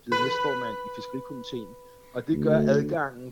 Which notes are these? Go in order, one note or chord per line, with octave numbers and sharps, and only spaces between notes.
B4
D2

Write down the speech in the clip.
blevet næstformand i Fiskerikomiteen, og det gør adgangen